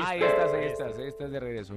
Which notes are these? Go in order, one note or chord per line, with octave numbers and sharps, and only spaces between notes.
G#4 A4 C5 D5 E5